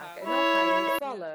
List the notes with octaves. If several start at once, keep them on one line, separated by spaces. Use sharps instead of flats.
E4 C#5